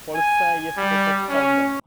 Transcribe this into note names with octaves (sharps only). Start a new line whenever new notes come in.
G#5
G3
C#4